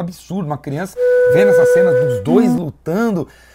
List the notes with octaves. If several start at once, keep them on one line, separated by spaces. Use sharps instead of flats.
B4
B3